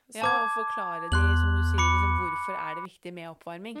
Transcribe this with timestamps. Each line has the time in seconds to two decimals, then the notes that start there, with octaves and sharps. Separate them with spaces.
0.22 A5 D6 G#6
1.12 E2 C6 F#6 F#7
1.78 B5 D6 C#7